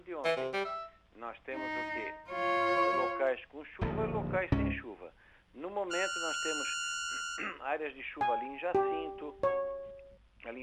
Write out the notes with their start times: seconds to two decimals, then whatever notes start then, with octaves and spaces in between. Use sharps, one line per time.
0.25 E3
0.37 C3
0.53 G3
0.65 E5
1.53 D#4
2.29 F4 C#5
3.81 D1 A#1 D#2
4.52 C#2 G#2 C3 C#4
5.90 F6 F#6
8.21 G#5
8.75 G4
9.43 C#5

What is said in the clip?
de ontem. Nós temos o quê? Locais com chuva e locais sem chuva. No momento nós temos áreas de chuva ali em Jacinto, ali